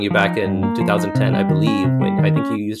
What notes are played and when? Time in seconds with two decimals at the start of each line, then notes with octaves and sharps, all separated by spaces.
0.11 F3
0.28 D#4
0.46 G2
0.63 A#3
0.81 F3
0.98 D#4
1.15 C3
1.33 G3
1.49 D#3
1.67 C#4
1.84 C3
2.01 G3
2.18 D#3
2.36 C#4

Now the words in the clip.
you back in 2010, I believe, when I think you used